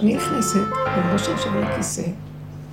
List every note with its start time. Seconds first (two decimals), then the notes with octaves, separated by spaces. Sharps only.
0.14 F#3 F4 A4
0.71 C5
0.85 G#1 G5 F6
1.62 G1 C2 E5